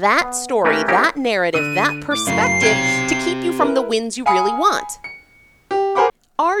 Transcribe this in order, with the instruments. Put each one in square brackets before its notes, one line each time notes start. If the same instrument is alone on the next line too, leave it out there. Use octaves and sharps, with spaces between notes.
[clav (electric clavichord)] B3
A3 A#3 C#4 G4 A#4 B4
A#3 C#4 D#4 E4 G4 A#4
[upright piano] D3 E6 [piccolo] D#7
[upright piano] A2 [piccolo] D6
[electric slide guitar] F#2 [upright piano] A2 C#3 [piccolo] C7
[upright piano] B1 G#6 [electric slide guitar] C4 G4
[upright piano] E4 A#4 B4
[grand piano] F5 G#5 B5 D#6 C#7
C#7
G4
G#4 A#4 C5 F#5 B5 D6